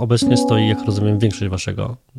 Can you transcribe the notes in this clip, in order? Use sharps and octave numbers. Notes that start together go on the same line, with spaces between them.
B3 C#4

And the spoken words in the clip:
obecnie stoi, jak rozumiem, większość waszego